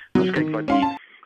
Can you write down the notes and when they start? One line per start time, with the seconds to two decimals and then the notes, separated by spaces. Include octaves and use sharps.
0.15 F#3
0.36 D#3
0.68 C#4 F5 C6
0.82 A5